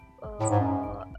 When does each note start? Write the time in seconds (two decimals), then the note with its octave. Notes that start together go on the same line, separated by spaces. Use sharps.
0.40 A2
0.50 G#2
0.59 F#2